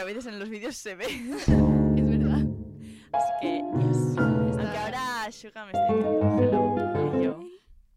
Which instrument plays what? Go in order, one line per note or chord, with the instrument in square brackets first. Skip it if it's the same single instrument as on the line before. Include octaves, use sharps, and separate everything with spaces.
[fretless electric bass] D2 G#2
[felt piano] E5 F5 G#5
D4 F4
G#2 B2 D3
E1 C#3 A3 D#4 B4 F6
[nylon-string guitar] F5
A3
D#4
G#2
B3
G#4
F4
D3
C4